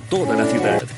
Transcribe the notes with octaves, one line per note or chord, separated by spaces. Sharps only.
A2 C#4
D4
F3 G#3 F#4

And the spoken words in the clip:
toda la ciudad.